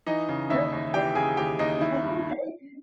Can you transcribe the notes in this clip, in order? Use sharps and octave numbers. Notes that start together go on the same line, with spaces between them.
E3 D#4 D#5
C#3
D#2 E4 E5
D#2
E3 G4 G5
C#3 G#4 G#5
D#2 G4 G5
D#2 D#4 D#5
D#3 E4
G2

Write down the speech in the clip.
Đấy thế. Thế thế.